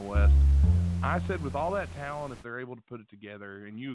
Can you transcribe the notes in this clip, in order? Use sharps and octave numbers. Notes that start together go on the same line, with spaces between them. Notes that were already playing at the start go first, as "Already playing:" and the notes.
C#2
F2